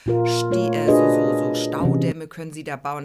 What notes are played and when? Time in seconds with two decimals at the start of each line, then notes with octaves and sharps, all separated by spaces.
0.06 A#2 F4 A#4
0.51 A3 F4 C#5
0.88 D4 F#4 G#4 A#4 B4 D#5
1.80 C3 E3 C#4